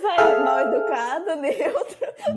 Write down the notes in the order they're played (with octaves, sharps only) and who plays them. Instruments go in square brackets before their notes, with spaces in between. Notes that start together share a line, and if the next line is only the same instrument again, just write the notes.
[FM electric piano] G#4 A4 E5 F5 F6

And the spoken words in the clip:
Sair mal educado, neutro.